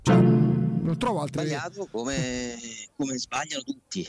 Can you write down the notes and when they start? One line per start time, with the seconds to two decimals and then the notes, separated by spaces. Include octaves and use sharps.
0.07 C3 D#3 E3 F#3 A3 F4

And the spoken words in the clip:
Cioè, non trovo altre Sbagliato come, come, sbagliano tutti.